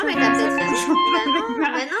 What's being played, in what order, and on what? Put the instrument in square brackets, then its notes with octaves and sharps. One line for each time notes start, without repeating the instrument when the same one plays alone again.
[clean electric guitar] C#4 F4 C#5
F4 A5
[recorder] C6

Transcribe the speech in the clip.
fais mais en t'as peut-être raison. je- Bah non, bah non.